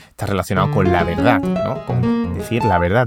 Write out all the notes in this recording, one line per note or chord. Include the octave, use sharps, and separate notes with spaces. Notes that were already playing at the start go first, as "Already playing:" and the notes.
D3
F4
G#3
C#4
F#3
E5
G#3
B2
A#3
F2
G#3
A5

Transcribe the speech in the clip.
está relacionado con la verdad, ¿no? Con decir la verdad